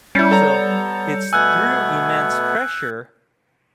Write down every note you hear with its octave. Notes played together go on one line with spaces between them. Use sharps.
G3 C#4 E4 G6 C#7
B3 A4 C#5 A#5
B2 A3 B3 G#5 E6 F#6 G#6